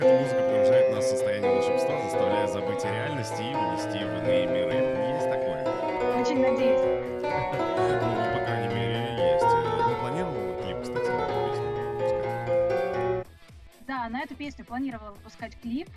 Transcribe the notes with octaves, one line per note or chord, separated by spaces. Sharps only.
F3 C4
F3
C3
C3
C3
C3
E3 B3
C3
E3
C3 B3
D#4
C3
E3
C#4
A2 D4
A2
E3
A2 D#4
A2
A2
C3
C3
C3
F3
C3
F3
F#3 E4
D#4
F#3
B3
F#3
B3
F#3 C4
C#4
F#3 C4
B2
F#3
D4
F#3
F#3
E4
A#2 F#4
F4
F#3 E4
F4
A#2
A#2
A#2
A#2
F3 G4
A#2 A#4
A#2 A4
A#4
F#3 A4
B2
F#3
B2
B2
B4
F#3 A#4
A4
A#2 G#4
A#2
A#2
F3
A#2
F3
F#3 G4
A#2 F#4